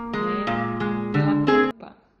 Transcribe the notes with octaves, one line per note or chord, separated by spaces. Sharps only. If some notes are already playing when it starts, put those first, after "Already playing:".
Already playing: A#3
G#3
A#2
G#3
D3
C4 G#4